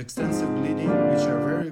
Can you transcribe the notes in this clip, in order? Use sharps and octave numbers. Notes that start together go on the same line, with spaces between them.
G#2 F3 G#3 C4
D3 G3 A#3 D4 F4